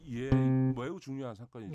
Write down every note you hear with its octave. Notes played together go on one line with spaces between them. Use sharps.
C3